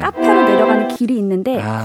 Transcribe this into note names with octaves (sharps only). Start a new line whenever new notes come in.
B3 E4 G4 C5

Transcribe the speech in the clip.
카페 로 내려가는 길이 있는데 아.